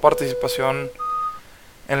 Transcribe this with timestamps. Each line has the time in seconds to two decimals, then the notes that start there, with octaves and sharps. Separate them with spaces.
0.08 B4
0.99 D#6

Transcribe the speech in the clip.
participación en